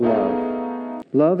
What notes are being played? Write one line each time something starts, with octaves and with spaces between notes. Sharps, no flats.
A3 B3 D#4 G#4 E5 F5